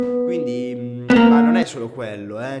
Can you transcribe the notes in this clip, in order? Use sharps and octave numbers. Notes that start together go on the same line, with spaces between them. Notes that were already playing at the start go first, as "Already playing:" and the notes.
Already playing: B3
B3
A#3